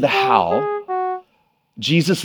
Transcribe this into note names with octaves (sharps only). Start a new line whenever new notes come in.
G4
G#4
F#4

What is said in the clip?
the how, Jesus